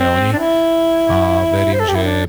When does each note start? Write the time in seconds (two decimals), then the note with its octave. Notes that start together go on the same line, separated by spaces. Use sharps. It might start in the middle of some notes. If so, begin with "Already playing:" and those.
Already playing: C4
0.33 D4
0.38 E4
1.73 C5
1.80 A4
1.89 G4
1.95 E4
2.03 D4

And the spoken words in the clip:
aj oni a verím, že